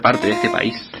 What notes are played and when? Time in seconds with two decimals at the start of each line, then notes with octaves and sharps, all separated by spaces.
0.13 D#4
0.22 E4
0.32 F4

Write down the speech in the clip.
parte de este país.